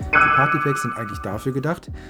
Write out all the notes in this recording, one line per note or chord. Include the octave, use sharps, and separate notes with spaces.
D6 E6 F#6 G#6 C#7 D#7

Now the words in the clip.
Die Party Packs sind eigentlich dafür gedacht,